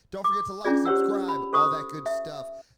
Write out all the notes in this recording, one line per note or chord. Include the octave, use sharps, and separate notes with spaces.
D6
C#4 D4 F4 G#4 D5
G4 C5 C#5 F#5 E6
B5
A4 C5 C#6 D#6
E5